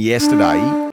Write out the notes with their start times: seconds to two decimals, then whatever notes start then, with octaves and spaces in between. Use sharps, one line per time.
0.19 D4